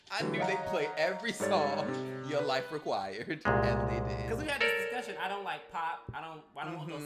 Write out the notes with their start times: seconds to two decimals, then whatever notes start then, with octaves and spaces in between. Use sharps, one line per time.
0.20 D3 E3 F#3 G3
0.38 C#5 D#5 F5 F#5 A#5
1.40 G#2 G3 A4 C#5 D5 A6
1.88 C3
2.39 B4
3.45 C2 A#2 G#3
4.61 A4 A#4 C#5 D5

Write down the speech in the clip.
I knew they'd play every song your life required. And they did. Because we had this discussion. I don't like pop. I don't I don't want Mhm.